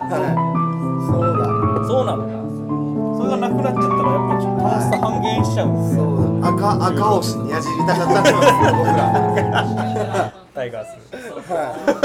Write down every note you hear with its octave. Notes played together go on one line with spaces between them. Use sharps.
C3 A5
A#5
E3
B5
E3 D6
C3
A2
E6
G#3 D#6
D6
A2 C#6
G#3
A3
D3
D3 C6
A3
G3
B2
G3 D6
C#6
B2 B5
A#5
G3 A5
G5
A#2 F#5
G#5
A#2 G#5
A#2 G#5
A5
A2 B5
E3
E3
A2
F#3 C6
C6
A#2
A3 D6
A3
C3 C#6
C6
E3 A#5
A5
C3 G5
B5
C3 C6
B5
A2 A#5
A5
F3 G#5
G5
G#3 F#5
A2
A3
A3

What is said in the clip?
はい。そうだ。そうなの。それがなくなっちゃったらやっぱちょっと楽しさ半減しちゃうんで、そう。赤赤押しにやじりたかったんですよ 僕らは。タイガース。